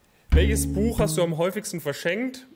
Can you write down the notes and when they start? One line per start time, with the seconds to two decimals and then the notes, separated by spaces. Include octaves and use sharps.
0.32 D2 C#4
0.98 D#3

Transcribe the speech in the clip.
Welches Buch hast du am häufigsten verschenkt?